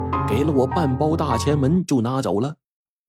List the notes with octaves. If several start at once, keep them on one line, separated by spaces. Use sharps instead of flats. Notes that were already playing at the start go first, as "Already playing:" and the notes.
Already playing: F1
C#3 C6 D#6
F2
F1
F1 G5 A#5
C#3
F2
F1 A#5 C#6
F1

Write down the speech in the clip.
给了我半包大前门就拿走了。